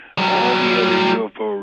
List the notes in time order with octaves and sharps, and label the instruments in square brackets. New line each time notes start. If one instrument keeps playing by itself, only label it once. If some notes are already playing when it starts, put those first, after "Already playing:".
[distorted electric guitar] F#3 G3